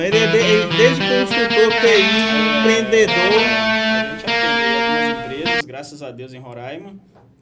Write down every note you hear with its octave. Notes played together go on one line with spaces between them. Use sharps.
E3
F3
E3
G3
A#3
A#3
A#3
A3
G#3
A3
A#3
A#3
A3
A#3
A#3